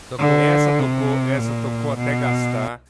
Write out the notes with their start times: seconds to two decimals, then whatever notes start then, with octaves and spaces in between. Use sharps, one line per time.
0.19 D3
0.79 C3
1.39 A#2
1.98 B2